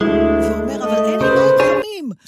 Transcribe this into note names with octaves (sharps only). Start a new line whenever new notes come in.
D2 G#3 E4
A3 D#5
C#3 B4 C5
D4 G#4 C#5